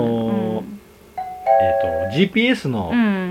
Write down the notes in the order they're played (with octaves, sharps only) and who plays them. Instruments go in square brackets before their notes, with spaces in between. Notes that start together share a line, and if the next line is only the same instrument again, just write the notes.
[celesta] F#5
[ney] C#5 [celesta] E5 G5